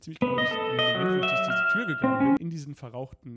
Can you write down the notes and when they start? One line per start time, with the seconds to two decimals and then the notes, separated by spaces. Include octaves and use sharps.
0.22 B3
0.38 D#5
0.51 A4
0.79 D#5
0.95 F#3
1.23 E5
1.50 F6
2.04 C4
2.20 C#4